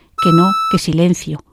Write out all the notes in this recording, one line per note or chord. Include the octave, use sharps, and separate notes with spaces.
E6